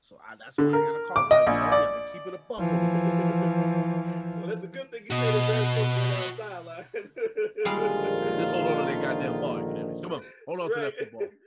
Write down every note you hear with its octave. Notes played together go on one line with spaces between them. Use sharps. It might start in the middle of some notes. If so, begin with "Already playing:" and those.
D3
A#4
D6
D#5
A#1
D5
E3 F3
B2 F#4 D#5
A#1 D3 D#3 G3 G#3 F4 F5